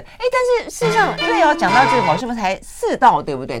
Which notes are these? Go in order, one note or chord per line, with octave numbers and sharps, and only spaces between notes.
E3 G#3
E4 D5
C3 A3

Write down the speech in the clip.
哎，但是事实上，瑞瑶讲到这个宝师傅才四道，对不对？